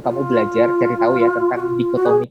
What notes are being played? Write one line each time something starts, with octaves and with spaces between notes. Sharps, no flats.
F4
F#4
F4
F#4
G#4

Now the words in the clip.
kamu belajar cari tahu ya tentang dikotomi